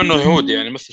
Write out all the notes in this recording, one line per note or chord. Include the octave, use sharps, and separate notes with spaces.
D4
D4
F3
C#4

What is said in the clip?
إنه يهودي يعني مثل